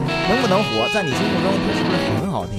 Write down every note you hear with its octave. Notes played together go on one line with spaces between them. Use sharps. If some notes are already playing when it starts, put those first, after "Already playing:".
Already playing: E2 C#3 F#3 B3
E4
F#4
G#4
G#2 E3 B3
D#4
D#4
C#4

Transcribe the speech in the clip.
能不能火，在你心目中它是不是很好听？